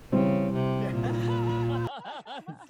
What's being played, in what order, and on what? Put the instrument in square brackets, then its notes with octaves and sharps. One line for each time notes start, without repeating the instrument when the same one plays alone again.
[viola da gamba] C#3 [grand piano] E3 G3 C4
[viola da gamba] C3
A#2